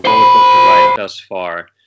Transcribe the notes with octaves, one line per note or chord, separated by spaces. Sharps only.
C5 B5